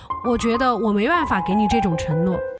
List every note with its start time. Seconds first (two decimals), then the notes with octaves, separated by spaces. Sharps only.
0.10 C6
0.24 D6
0.40 D#6
0.54 C6
1.14 C6
1.22 B5
1.30 G#5
1.51 G#5
1.71 G5
1.92 C5
2.11 B4
2.32 C5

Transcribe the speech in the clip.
我觉得我没办法给你这种承诺，